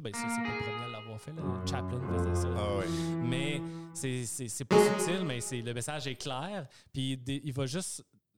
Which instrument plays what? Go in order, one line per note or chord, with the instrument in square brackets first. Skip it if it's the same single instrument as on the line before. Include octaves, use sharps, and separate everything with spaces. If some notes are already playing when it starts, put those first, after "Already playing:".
[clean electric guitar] A#3
G#4
[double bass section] F#2
F2
E3
[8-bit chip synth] F#3 G#3 G#4